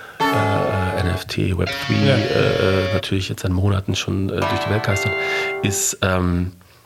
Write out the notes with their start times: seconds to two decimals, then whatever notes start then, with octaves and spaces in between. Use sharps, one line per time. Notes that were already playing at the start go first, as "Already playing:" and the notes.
0.20 F#2 A4
1.67 C#5 F5
4.42 A#2 D3 G3 A3 E4
4.91 G4 F5